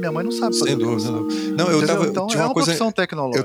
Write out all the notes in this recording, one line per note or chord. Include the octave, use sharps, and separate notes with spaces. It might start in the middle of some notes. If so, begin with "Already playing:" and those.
Already playing: F4 A#4
A#3
F4
D#4
D#4
A3
D#4
G3
G3
G3
G3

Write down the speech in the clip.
Minha mãe não sabe fazer. Sem dúvida, sem dúvida. Não, eu tava, então é uma, coisa, profissão tecnológica.